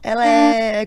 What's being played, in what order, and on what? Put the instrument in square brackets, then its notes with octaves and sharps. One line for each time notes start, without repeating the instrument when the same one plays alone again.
[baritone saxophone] D4